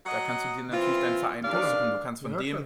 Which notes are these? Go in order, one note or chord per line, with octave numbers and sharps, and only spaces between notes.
F#3 D#5 F#5
E3 C4 F4
D#2 D4 D5 F5